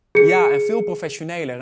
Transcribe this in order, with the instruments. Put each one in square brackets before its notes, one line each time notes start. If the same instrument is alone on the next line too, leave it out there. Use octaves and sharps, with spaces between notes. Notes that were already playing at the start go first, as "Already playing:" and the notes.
[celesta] G#4 C#7